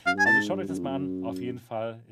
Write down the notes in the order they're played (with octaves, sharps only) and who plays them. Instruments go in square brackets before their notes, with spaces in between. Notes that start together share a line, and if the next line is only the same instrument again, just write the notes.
[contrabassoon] F#2 [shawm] F5
[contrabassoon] G2 [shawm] G#5
[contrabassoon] A2 [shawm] A5
[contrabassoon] G#2
G2
F#2
F2
F#2